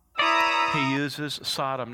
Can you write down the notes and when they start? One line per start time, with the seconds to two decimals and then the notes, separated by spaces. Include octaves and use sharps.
0.19 E4 B4 C#5 D5 A#5 D#6 E6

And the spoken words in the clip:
He uses Sodom.